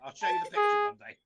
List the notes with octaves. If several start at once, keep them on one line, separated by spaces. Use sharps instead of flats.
A5
G#4